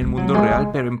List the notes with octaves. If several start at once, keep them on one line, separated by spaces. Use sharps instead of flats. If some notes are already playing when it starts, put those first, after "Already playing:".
G#3
F#3
G#3
C#3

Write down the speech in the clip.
el mundo real, pero en